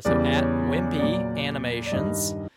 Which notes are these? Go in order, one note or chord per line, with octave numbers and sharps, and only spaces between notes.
E2 C#3 E3 G3 D5
C#5
C#5
A#2 F#3 D5
D5
G2 D#3 G3 D#5